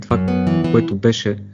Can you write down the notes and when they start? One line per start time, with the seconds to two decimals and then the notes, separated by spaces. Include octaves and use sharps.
0.11 F#2
0.28 B3
0.47 E3
0.64 E3